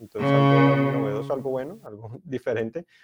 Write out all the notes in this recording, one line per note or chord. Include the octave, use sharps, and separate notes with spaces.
C#3